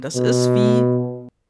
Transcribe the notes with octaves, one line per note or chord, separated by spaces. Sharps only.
B2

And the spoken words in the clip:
Das ist wie